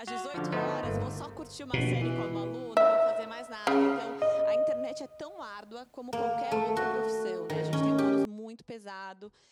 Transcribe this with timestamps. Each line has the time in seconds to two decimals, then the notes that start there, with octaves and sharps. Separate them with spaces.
0.07 F#4
0.34 D3 F3
0.52 A3 B3 D#4 C5
0.83 G1 A#3
1.74 A#1 B2
2.01 E3
2.77 E5
3.67 C#3
4.22 D#5
6.13 A#3
6.51 A3
6.77 F#4
7.50 D#3
7.73 C#4
7.98 G4